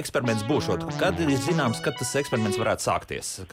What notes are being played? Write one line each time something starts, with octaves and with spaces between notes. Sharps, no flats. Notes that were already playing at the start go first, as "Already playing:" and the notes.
C#4
E3
D3
F2
C#4
E3
F#5
B5
F#4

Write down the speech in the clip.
eksperiments būšot. Kad ir zināms, kad tas eksperiments varētu sākties?